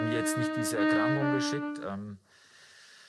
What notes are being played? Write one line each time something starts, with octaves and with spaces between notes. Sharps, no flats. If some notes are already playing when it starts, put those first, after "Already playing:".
Already playing: D#4
D#4
D4